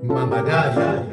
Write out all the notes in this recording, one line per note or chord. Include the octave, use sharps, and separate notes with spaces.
C#4 F4 A4
G4 A#4
E5 G5
C#4 F4 D5 F5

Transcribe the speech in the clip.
Ma magari